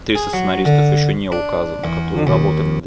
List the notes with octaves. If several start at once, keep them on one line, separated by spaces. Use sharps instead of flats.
G#4
F#3
D3
D4
E2
D#2